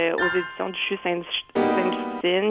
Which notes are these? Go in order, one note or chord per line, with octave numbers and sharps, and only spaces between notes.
C6 F6 G6 A6
G3 A#3 B3 D#4 F#4 G4